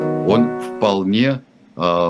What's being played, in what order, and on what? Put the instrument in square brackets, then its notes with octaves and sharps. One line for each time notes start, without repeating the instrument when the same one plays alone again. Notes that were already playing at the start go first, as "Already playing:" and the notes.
Already playing: [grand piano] D#3 [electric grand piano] F#3 B3 F#4
[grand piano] B2
[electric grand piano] F#4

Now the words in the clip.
он вполне